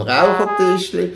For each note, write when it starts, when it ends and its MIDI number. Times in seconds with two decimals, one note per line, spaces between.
0.17 0.41 54
0.46 0.75 68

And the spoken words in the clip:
Rauchertisch